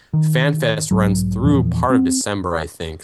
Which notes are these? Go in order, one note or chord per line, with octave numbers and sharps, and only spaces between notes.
D#3
B1 G#2 F#3
E2 A#2 E3 F3
B3 C4